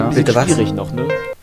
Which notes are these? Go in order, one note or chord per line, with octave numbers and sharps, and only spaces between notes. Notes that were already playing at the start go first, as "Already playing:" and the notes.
Already playing: C3 D#3 G3 D#4 G4 F5
G2 D#3 C4
A#4
C5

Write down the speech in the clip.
ein bisschen Bitte schwierig noch, ne?